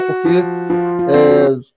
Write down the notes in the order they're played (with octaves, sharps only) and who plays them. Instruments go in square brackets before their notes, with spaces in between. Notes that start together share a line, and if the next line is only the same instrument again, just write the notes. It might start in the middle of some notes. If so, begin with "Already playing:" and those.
Already playing: [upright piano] F#4
F3
[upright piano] F3 [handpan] F4
[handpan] F4
[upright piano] C4
[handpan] F#4